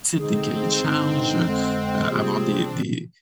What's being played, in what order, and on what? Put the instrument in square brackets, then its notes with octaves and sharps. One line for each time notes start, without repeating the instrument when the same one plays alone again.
[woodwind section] D3 G#3 D#4 G#4 [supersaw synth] C4
[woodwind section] G2 D3 G#3 D#4
F2 D3 G#3
[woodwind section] C3 G3 A#3 F4 G#4 [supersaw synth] C4
[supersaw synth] D4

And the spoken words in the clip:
types, des cahiers de charges, euh, avoir des, des,